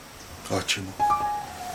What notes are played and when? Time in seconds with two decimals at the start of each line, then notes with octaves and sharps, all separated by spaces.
1.00 G#5
1.10 D6
1.20 G#5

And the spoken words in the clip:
Ótimo.